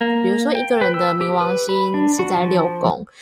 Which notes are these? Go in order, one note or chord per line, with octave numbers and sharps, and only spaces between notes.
A#3
G5
B4
E6
G4
B4
B5
D4
F#4
F3